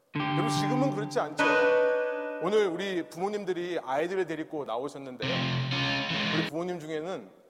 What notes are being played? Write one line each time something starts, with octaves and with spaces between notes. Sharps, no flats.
D3 G4
D4 D#4 B4 C#5 D#5
C3 F3
C#4 F4
E3 G#3